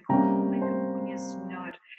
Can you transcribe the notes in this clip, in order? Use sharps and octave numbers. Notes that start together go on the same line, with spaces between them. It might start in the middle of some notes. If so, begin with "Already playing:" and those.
C3 G3 A#3 C#4 G5 A#5
C5